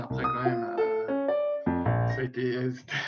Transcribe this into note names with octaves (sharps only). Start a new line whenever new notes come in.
C2
D#6
F4
A4
C#4
D5
F2
A#1
A#6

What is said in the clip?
Après, quand même, ça a été,